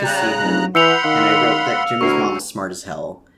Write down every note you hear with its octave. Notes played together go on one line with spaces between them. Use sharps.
C#3 A#5 F#6
F1 F#3
E3 F#5 B5 C6 E6 G6 C#7 F7
D#3 F5
D2 E4 F#4 A#4 C#6 C7